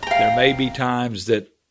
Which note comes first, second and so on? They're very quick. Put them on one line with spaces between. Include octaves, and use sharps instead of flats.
A#5 G5 F5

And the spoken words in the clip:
there may be times that